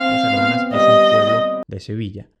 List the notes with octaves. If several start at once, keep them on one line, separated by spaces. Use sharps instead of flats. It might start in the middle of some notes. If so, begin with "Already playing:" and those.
Already playing: C4 F5
B3
G3 D#5